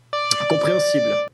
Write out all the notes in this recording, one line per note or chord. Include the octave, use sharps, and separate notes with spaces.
D5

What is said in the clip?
compréhensible.